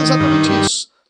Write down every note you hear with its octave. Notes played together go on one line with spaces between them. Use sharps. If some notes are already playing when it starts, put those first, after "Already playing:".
Already playing: D#3
G2
G3